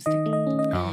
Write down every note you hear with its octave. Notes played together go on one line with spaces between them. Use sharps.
D#3 D#5
A3
D#5
C#4
D#5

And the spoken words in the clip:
stycken ja,